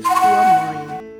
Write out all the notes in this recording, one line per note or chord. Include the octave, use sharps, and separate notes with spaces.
C6
F#5
C#6
F#5